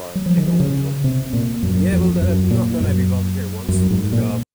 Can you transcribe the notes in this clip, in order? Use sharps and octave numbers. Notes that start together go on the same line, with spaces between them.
F#3
F3
D#3
F3
C#3
C3
A#2
F#2
F2
F#2
A#2
F#2
F#2
G#2
A#2